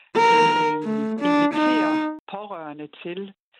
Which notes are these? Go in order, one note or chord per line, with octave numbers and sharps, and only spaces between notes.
A#4
A3
D4
D#4